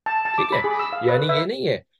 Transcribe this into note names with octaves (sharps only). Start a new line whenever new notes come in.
A5
A5
D6
B5
G#4
E6
F5
B4
E5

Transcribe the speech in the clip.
ٹھیک ہے؟ یعنی یہ نہیں ہے